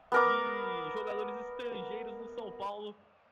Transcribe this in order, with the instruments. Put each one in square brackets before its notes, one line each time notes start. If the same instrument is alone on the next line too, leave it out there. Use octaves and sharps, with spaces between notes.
[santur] B3 A#4 D6